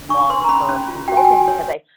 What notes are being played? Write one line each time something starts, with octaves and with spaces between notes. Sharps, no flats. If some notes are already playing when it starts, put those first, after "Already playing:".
D4 C#6
B4 C6
A#5
C#4 B5
C#4
F4
F#4 G5
G#5
F#4 G5
C#5